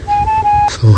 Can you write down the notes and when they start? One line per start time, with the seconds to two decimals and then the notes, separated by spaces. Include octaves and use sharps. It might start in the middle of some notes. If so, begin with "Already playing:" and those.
0.08 G#5
0.26 A5
0.44 G#5